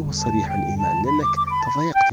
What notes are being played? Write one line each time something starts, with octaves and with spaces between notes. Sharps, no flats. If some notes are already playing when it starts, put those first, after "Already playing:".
Already playing: E2 D3 G3
A5
G5
A5
B5
D6
D6
D6
B5
A5
B5
G5